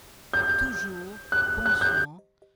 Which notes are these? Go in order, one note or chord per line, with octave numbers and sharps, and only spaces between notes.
G6
F#6
F#6
G6